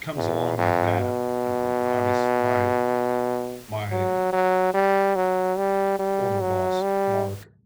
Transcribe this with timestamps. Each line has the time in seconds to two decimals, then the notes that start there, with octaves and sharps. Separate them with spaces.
0.16 E2
0.58 F2
0.99 B2
3.91 F#3
4.32 F#3
4.74 G3
5.16 F#3
5.57 G3
5.99 G3
6.41 F#3
6.82 G3